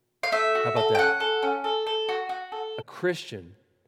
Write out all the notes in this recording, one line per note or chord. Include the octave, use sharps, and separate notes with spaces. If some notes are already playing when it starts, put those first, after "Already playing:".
F5
A3 E5
F#4
A4
G5
C#4 F#5
A4
C#4
A4
A4
F#4
F#4
A4